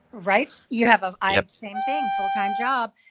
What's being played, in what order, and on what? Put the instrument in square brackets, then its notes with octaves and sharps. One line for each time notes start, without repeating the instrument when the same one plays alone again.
[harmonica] G5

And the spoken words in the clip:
Right? You have a I yep. have the same thing, full time job.